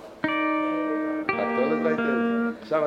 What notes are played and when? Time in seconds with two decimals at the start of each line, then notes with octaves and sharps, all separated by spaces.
0.24 D#4 D5
1.29 A#3 G4
1.98 A#3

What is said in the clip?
רק תולת ראית את זה. עכשיו